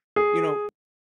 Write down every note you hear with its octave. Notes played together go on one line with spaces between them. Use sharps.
G#4